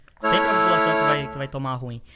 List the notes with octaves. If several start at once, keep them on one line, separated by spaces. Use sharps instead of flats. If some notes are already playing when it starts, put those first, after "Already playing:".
A3 E4 C#5 F6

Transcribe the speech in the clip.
Sempre a população que vai, que vai tomar ruim.